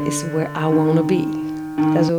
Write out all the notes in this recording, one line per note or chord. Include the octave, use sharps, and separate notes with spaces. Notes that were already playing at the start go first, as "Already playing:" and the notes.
Already playing: D3
D#3
D#3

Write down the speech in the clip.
is where I wanna be. Also,